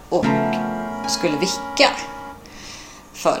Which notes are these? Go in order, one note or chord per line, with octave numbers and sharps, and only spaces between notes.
C#3 F3 A3 B3 C#4 A#4 A#5 B5
G#5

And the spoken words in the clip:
och skulle vicka för